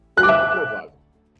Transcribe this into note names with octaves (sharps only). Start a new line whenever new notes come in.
F#6
D6
E5